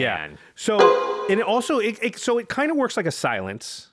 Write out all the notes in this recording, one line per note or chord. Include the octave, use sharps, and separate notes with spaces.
G#4 B4 C5